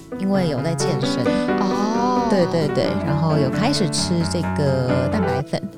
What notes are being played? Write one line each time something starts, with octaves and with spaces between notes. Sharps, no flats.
B3
C#3
C#3
G3 F#4 A4
B3 C#4
B3 D4
G3 D4 F#4
B3
G3
B3
B2
G3
F#4
E4
F#2 D4
E4
F#2 D4
A3 C#4 E4
D3 D4
A3
F#2
F#2
F#2
C#3
F#2 D4
F#2 A4
G4 B4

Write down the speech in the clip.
因为有在健身哦，对对对，然后有开始吃这个蛋白粉，